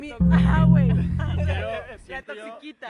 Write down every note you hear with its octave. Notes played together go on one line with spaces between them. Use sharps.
C2 F3
C2
C3 F3
C2
F1
F1
F2